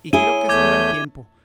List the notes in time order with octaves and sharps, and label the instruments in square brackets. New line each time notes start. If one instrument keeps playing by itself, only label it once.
[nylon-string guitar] E4 G#4 [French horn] C#5 [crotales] D#7 G7
[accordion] E2 A3 G6 [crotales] D6 G#6